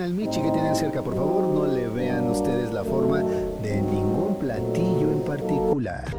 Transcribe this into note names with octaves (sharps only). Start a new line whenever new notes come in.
A2 G3 C4 D#4
F#3 C4 D#4 G4
G2 F#3 A#3 D4
F#2 D#3 A3
G2 D#3 F#3 C4
A#2 F#3 A3 C4 D#4
F#3 A#3 D#4 A4